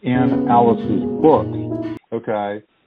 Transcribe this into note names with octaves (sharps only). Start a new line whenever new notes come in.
C#3
B3
G#3
A#3
B2
G#4
D#4
A#2
D#4
E4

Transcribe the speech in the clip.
in Alice's books okay,